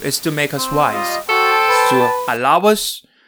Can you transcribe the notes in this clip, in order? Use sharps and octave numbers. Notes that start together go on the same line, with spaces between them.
C4
G3 F4 D#5
F#4 A4 C5 G5 A5
B4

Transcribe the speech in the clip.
It's to make us wise. It's to allow us